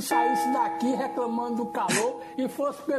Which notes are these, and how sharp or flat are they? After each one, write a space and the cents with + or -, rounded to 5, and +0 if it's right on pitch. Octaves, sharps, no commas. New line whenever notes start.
E4 +0 A#4 +25 G#5 +0